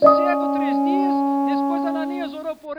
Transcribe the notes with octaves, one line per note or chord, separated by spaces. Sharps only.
C#4 D5 D#5 D#6